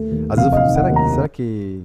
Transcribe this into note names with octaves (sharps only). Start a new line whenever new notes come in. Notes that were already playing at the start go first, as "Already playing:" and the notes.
Already playing: D#2 A3
D#2
F1 F5
D#5
F5
D#3
F#5
D#2
A#5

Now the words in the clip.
Hum. Às vezes eu fico, será que, será que